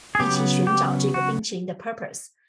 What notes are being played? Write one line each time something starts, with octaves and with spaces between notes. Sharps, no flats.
G#4
C#3 F#3 B3 G4
G4
F#4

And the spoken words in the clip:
一起寻找这个冰淇淋的 purpose。